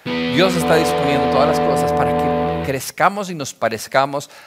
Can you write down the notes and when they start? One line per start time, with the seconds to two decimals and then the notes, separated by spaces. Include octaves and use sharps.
0.07 E2 B3
0.60 D3